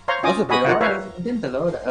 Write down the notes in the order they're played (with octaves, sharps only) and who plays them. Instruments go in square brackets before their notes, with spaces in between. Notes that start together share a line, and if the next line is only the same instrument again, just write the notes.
[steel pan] C5 C#5 F5 A#5 C6
C#4 F4 D#5 G#5 D6 D#6
F#4 D#5 G#5 B5 D#6
F4 A#4 F#5
B4 C#5 E5 F5 A#5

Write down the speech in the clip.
No se pero preocupe. ahora, inténtalo ahora.